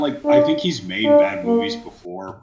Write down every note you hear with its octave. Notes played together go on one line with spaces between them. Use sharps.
D4
D4
A#3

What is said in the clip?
like I think he's made bad movies before